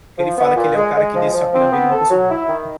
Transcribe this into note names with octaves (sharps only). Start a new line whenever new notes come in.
F3
B3
A#2
G#3
G#3
F3
F3
C4
B3
A4
F#3
E4
D#3